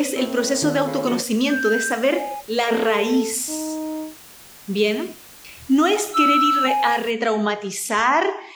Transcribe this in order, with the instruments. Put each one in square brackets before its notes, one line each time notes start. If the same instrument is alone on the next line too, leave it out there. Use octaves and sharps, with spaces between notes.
[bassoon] A2 [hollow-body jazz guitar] C4
[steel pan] D#3 [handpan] D4 F4 A4
[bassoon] C#3
[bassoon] C3 [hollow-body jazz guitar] F3 F#4 [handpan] D5
[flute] G6
G#5
[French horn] A4
D#4
[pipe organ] E6
G#5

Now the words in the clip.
es el proceso de autoconocimiento, de saber la raíz. Bien, no es querer ir a retraumatizar